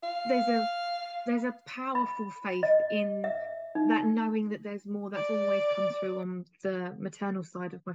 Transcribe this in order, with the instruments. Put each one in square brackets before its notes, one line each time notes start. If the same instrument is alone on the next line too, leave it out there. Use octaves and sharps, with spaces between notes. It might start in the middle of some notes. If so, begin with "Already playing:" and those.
[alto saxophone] F5
[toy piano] B5
D#5
E5
D#4
[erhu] D5